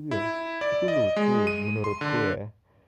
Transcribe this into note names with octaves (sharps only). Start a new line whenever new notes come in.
E4
D5
D#5
G#3
D#7
C6
D3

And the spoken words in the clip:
yo iku lucu menurutku ya.